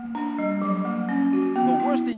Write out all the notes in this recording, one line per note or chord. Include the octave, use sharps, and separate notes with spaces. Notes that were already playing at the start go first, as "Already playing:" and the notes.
Already playing: A#3
D4
G3
F#3
A#3
C#4
F#4
B3
E4